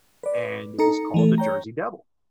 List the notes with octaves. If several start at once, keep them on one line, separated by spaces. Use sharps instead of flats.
B4 D5
D#4 A4 A#5 C#7
E3 A3 A4
C#5 G5 A#5